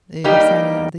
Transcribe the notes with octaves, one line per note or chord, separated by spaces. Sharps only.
D#3 G3 A#3 D#4 G4